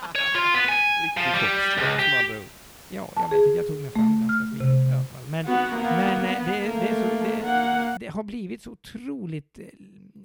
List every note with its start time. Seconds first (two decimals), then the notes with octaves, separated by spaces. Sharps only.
0.15 C#5
0.35 F4
0.54 B3
0.69 G#5
1.17 F3
1.34 G3
1.78 C#2
1.99 G4
3.17 A5
3.31 G#4
3.95 A3
4.29 F6
4.60 C3
5.46 B3 F#4
5.75 A#3 B3
6.23 B3
6.65 A3 A#3
7.42 A#3 F#5